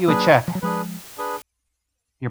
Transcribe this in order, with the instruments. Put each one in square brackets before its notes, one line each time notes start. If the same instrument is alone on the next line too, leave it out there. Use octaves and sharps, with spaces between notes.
[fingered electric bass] F#3 A#3 [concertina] D4 G#4 B4
[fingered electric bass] F3
F#3
[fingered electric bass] F3 G#3 [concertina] D4 G#4 B4
[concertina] D4 G#4 B4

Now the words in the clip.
you a check? Your